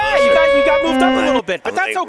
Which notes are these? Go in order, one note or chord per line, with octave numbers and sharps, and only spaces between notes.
C#5
C4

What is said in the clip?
Yeah, you got you got moved up like, a little bit, but I'm that's like,